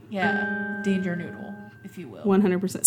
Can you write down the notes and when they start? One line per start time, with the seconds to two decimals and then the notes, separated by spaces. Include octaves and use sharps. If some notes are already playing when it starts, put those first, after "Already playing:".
0.22 G3 G#3 G6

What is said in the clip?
yeah, danger noodle, if you will. One hundred percent.